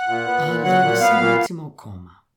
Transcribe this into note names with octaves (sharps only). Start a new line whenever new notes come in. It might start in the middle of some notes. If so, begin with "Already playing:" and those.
Already playing: F#5
A#2
B3
A#2
F#3 F#5
A#2
B3 F5
A#2